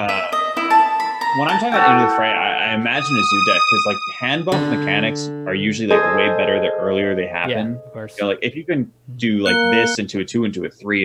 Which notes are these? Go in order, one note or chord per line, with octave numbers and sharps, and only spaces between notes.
E5
D#5
E4
A5
B5
A#5
A5
F#4 A4 G5
D#6
D3
G#4 A4 C5 D#5 G#5
A#3 F#6 C#7 G7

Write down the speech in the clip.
uh when I'm talking about into the fray, I, I imagine a zoo deck because like hand buff mechanics are usually like way better the earlier they happen. yeah, of course. You know, like if you can do like this into a two into a three,